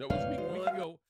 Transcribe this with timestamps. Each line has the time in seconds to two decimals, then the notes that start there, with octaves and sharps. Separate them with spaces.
0.10 F2 A2 B4 C#5 D5 F5
0.38 G#3 F#4 D#5
0.67 F5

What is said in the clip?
That was a week, one- week ago.